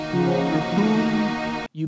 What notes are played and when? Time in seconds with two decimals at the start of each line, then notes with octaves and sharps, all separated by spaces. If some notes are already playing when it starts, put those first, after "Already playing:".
Already playing: D#3 A#3 D#4 F#4
0.13 C#3 F3
0.72 F3